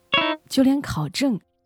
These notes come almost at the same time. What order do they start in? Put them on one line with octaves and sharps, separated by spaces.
C#5 E4 D#4